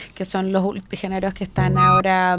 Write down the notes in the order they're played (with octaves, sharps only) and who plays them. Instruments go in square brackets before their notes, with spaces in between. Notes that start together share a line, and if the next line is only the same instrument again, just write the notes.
[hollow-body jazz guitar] C#2
[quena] D#6